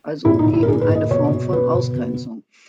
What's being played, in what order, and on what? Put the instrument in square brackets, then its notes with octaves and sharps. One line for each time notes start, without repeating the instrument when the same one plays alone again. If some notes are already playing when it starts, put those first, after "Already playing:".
[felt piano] A#2 E4
D#4
A#2
E4
A#4
A#2 G#4
B4
A#2
D#5
B2 C#5
B2
B2 B4
B2
B2